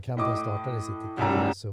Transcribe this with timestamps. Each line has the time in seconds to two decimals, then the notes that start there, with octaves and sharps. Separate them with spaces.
0.17 A2 D#5 D6
1.17 F1 C2 F#2 D#3 G3 A#5